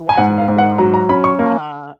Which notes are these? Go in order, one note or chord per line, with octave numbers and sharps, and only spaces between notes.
G#5
G#2 F#5
F5
G#2
F#5
F#3 A#5
A#5
C#4 B5
C#6
A#3